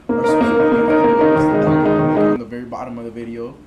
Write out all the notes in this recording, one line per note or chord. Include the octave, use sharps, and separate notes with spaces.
A#3
D#4 A#4
A#3
D#4 A#4
A#3
D#4 A#4
A#3
D#4 A#4
D#3
G#3 D#4
D#3
G#3 D#4
D#3
G#3 D#4